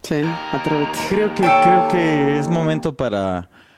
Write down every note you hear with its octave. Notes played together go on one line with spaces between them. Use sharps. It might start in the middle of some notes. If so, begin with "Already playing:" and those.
D#2 A#4
A4 C#5 G5 A5